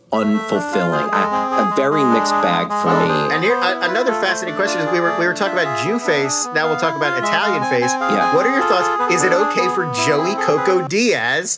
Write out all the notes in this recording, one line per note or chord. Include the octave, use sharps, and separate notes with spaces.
A3 E5
A3
D4
F4 F5
G#4 C5
G#3 A4
C4 G#4
G#4
G#3
G#3 G#4
D4
G#4
G#3
G#3 G#4
D4 A4
G#4 C5
B3
B3
E4
F4 B4
A3 A4
A3 C5
D4 D5
F4 D5
G#4
A3
D4
F4 E5
G#4
B3
D4
G#4
B3
B3 F5
E4
F4 F5
G#3 E5
G#3 F5
C4 G#5
C4 G#5
G#4 F5
C4 G#5
G#4
F4 A4
G#4 A4
B3 B4
A4
G#4
D4 A4
G#4
B3
B3
E4
C4 G#4
G#4 A4
C4 B4